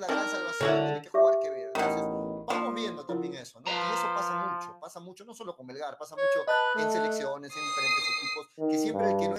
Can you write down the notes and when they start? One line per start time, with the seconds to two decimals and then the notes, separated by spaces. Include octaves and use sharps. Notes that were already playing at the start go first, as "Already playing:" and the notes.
0.09 D#3 C4 D4 A#4
0.61 D3 E4 F#4 C#5
1.14 G4 E5 D6
1.75 A1 B2 D#3
2.50 A#2 F3
3.09 F3 E4 A#4 F#5
3.67 F3 B4 C5 A#5
6.17 C#5
6.47 B4 D#5 A5 F#6
6.75 A3
7.53 D#6 C7
8.59 D#3
8.92 G2